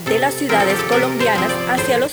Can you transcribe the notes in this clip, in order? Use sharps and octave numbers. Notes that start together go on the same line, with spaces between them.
C3 A4
F3 C4 A#4
A4
G4
A4
C3 A#4
C5
F3 C4
D5
A2 C5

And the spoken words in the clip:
de las ciudades colombianas hacia los